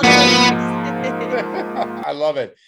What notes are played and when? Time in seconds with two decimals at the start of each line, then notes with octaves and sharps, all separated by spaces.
0.03 G#2 F3 A#3 B3